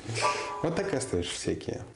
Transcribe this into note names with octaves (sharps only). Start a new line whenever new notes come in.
G#4 D5 G#5 A5 B5 D6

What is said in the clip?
Вот так и остаешь всякие.